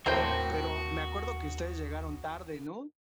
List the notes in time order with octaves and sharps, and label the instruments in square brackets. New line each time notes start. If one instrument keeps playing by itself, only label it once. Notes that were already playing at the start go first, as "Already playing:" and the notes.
[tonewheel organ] D#2 [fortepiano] A2 C5 [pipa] A#3 C4 G5 [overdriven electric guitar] F#4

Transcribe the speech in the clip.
pero me acuerdo que ustedes llegaron tarde, ¿no?